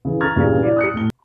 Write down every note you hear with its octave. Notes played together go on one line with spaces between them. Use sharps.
C#3 E3
A#5 C#6 F6 G#6 A6
G2 A#2 C#3 E3 G3
E4 D5
D#6 F#6 C#7
A2 A3 G7